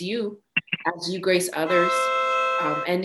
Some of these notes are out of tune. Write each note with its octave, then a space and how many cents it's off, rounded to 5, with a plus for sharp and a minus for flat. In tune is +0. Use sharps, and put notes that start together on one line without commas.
C5 -5 E5 +0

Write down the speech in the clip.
you as you grace others um, and